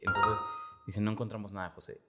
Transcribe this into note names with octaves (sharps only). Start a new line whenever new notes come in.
F6
A#5
D#6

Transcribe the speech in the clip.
Entonces Dice, no encontramos nada, José.